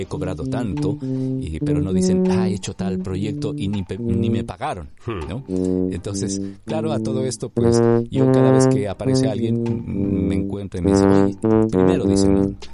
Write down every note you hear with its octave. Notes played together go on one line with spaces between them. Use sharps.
D3
C3
D3
C3
D3
F#3
F#3
D3
A#2
F#2
G2
A2
A#2
C3
C3
A#2
G2
G2
A2
F#2
G2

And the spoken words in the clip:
he cobrado tanto y pero no dicen ah he hecho tal proyecto y ni, ni me pagaron, hmm. ¿no? Entonces, claro, a todo esto, pues yo cada vez que aparece alguien me encuentro y me dice, oye, primero dicen, ¿no?